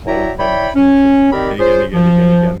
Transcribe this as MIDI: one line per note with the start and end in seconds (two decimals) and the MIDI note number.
0.08 0.31 54
0.08 0.31 64
0.08 0.31 74
0.08 0.31 76
0.08 0.31 79
0.08 0.31 82
0.39 0.70 64
0.39 0.70 73
0.39 0.70 74
0.39 0.70 79
0.39 0.70 83
0.76 1.30 61
1.32 1.51 51
1.32 1.51 60
1.32 1.51 67
1.32 1.51 70
1.32 1.51 74
1.32 1.51 83
1.59 1.83 61
1.59 1.83 65
1.59 1.83 68
1.59 1.83 72
1.94 2.52 53